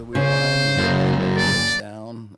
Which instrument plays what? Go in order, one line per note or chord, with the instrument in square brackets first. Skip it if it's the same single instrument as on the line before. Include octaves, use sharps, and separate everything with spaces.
[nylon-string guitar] C#3 [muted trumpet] C5
[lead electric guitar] F#2 A#3
[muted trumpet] D5